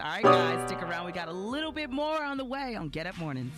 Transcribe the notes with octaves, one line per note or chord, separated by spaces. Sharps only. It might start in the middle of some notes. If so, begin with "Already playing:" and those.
B2 G4 C#5 D5 F#5 D#6